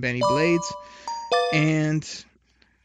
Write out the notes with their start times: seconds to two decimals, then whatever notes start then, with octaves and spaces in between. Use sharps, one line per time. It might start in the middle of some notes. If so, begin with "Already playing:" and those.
0.21 D5 B5 D6
1.08 A#5
1.32 B4 F5 D6 A6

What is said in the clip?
Bennie Blades. And